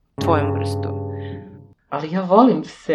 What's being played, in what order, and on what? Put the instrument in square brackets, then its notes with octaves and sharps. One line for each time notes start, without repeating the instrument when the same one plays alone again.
[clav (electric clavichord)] G2 C#3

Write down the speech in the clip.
tvojom vrstom. Ali ja volim pse.